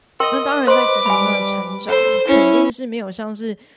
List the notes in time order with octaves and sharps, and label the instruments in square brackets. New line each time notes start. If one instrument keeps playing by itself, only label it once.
[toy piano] A#4 G5 C6 [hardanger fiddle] D#5
[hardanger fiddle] B4 D6 [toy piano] C5 C6 [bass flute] D#5
[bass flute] G3 [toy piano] G#5 B5
[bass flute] A4 [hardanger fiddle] C5
[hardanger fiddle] C#4 [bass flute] E4